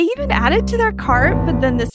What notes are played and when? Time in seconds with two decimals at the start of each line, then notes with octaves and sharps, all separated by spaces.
0.18 C2
1.05 G#1 E2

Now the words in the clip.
even add it to their cart, but then this